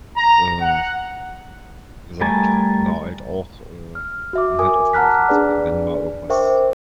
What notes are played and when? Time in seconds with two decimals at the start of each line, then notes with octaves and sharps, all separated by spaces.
0.16 A#5
0.59 F#5
2.21 G3 A3 A#4 G#5 A5
3.95 F6
4.33 F#4 E5 D6
4.59 A#4 G#5 D6 D#6
4.93 F#5 A5 A#5 F6 F#6 B6
5.29 D4 G#4 B4 D5
6.29 A#4 C5 E5 G5 C#6 D6